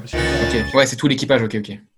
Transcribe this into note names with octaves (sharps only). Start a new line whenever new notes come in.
C#2 A#2 D#3 E3 B3 C#4 A6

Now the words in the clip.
pacifista. Ok, ouais, c'est tout l'équipage, ok, ok.